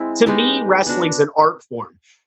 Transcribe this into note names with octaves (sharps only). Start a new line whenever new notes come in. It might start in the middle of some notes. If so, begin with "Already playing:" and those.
Already playing: G#3 C4 E4
G#3 B3 D#4 G4
B3 D4 F#4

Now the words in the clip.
To me, wrestling's an art form.